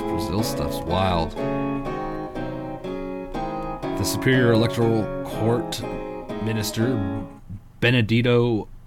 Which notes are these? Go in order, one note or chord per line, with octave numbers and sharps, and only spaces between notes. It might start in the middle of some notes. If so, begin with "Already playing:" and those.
Already playing: A2 G#3 C4 E4 G#4
E2 C#3 E3 A3 C#4
G#2 F#3 A3
C#3 F#3 A3 C#4 G#4
D#3 G#3 C4 D#4 F#4
E2 C3 F#3 C4 D#4
F#3 C#4 G#4
D#3 G#3 C4 E4 G#4
F#2 D#3 F#3 C#4 E4
F#2 C#3 F#3 C#4
C#3 F#3 C#4
E3 G#3 C4 D#4
F#3 C4 D#4 G#4
A2 G#3 D#4
A2 G#3 C#4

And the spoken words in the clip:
Brazil stuff's wild. The Superior Electoral Court Minister Benedito